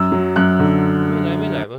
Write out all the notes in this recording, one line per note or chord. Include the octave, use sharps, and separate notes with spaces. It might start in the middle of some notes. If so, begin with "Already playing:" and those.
Already playing: F#2 E6
F#3
F#2 F#6
D3